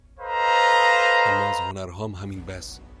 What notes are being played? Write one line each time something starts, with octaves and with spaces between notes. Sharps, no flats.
A4 B4 C5 D#5 F5 A#5